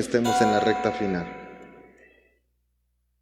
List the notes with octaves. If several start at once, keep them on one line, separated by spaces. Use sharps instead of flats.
F#4 B4 F5 F#5